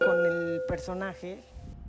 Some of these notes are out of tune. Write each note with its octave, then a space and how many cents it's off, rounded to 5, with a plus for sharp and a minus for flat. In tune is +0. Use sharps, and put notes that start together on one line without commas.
C5 -45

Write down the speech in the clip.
con el personaje,